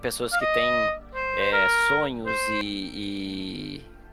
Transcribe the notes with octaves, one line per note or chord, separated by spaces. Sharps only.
F5
D#5
C5
C5
A#4
C5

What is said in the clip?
pessoas que têm é, sonhos e, e,